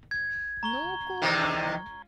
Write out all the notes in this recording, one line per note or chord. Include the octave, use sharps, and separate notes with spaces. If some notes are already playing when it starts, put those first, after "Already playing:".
G#6
A#5 C#6 G7
E2 C3 D#3